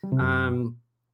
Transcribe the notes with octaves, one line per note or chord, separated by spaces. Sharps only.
G3
C3
F#2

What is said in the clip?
Um,